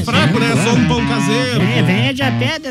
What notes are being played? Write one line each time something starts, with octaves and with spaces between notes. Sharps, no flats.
D#3
C#3
B2
D#3
C#3
B2
A#2